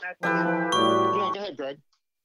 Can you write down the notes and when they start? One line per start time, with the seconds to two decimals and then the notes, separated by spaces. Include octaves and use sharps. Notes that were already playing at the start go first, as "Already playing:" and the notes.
0.23 E3 F3 G4 A4 B4
0.72 A2 G3 F#4 C#6